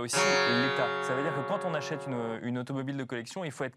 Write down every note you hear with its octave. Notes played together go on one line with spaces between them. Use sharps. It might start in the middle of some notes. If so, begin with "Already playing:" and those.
C#3 F#3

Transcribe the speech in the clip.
aussi l'état. Ça veut dire que quand on achète une, une automobile de collection, il faut être